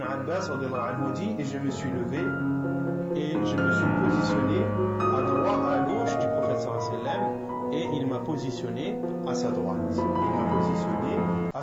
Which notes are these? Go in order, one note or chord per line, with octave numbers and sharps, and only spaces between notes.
G#2 D#6
F3
F6
F3
G#3 D#6
G#2
G#2
C#3
F#2
F3
C#3 F6
C#3
F3
F3
F3
G#2
F3 F6
A#1
G#2
G#2
F#3
F#3
F4 D#6
D#6
C#4
D#6
C#4
C#6
C#4 F#5
F5
A#2
D#5
A#2
A#2 C#6
A#2
B5
F#3
G#5
B3 A#5
F#3
B5
B3
A#2 A#5
F#3
F4
F3
B3
F3
B3
F3
F#1
F3 B5
B5
G#3
A#5
F2
B5
G#3
F2
F2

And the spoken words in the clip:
Abbas dit Et je me suis levé et je me suis positionné à droite à gauche du prophète sallam et il m'a positionné à sa droite. Il m'a positionné à